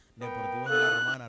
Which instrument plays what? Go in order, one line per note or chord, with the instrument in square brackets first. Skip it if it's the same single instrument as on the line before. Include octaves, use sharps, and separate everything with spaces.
[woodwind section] B3 A#4 G5
[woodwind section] A#3 B3 A4 [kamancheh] F#6